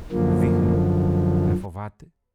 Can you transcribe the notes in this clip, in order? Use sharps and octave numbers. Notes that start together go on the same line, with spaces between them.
F#2 D3 F3 A#3